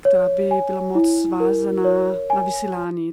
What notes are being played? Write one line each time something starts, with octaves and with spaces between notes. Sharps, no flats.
C#5
G#5
E4
A#4
C#5
G#5